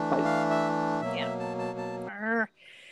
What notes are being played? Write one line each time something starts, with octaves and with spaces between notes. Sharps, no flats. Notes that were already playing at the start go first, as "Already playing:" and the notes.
Already playing: E3 A3 D4
F5
E5
B2 F#3 A#3 E5
E5
A5
A5
A5